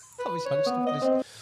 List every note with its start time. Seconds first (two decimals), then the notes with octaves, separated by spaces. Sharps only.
0.19 B4
0.46 C#5
0.66 B3
0.86 D#5
1.02 C4